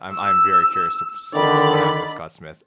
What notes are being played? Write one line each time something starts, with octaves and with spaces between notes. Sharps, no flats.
E6
D3 D#3 D5 B5